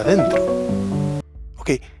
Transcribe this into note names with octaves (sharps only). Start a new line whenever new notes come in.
E4 D5
E5
F#3
C#5
B3 C#5
G2
D3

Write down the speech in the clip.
adentro. Ok,